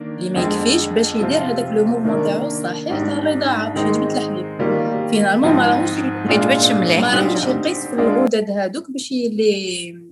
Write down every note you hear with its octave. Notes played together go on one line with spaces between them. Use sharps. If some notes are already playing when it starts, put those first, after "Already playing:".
Already playing: D#3 A#3 D4
F2 D3 G#3
C3 F3 C4 F4
D#3 A#3 D4
G#2 G3 D4
D#3 G#3 C4 D#4
D#3 G3 A#3 F4
G#2 F3 C4 D#4
A#2 G#3 D4 F4
D3 G3 C4 D#4
D3 G#3 D4 F4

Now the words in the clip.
اللي ما يكفيش باش يدير هذاك le mouvement تاعو الصحيح تاع الرضاعة باش يجبد الحليب. finalement ما راهوش ما يجبدش مليح ما راهوش يقيس في الغدد هذوك باش les